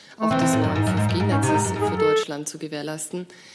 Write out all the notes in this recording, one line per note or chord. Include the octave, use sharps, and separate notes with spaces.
A3
E3 C4
E3
A2
F#2
G#2
F#2
G#2
F#2
G#2
G#2 C#4
C3
D#4
G#2
F#2
G#2
G#4
F#2
A4